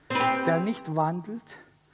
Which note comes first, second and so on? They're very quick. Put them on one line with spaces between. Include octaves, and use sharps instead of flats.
C4 B4 G4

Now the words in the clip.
der nicht wandelt